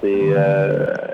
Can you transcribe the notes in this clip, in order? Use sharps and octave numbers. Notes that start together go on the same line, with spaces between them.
A#3
D#3
D3
A#3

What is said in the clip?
C'est euh,